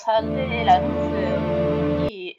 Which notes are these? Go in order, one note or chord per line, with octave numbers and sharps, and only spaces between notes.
E2 D3 F3 A3 D4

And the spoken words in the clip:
salte el anuncio y